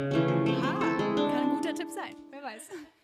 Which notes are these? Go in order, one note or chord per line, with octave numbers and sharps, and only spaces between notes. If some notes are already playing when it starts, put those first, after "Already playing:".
Already playing: C#3
E3 A3 C#4
F3
A3 C4
C4
E4 A4
G#3
D4